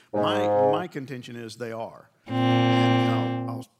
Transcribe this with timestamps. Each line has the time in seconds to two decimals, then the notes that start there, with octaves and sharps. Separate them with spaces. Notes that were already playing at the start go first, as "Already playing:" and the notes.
0.14 G#2
2.31 A#2 C4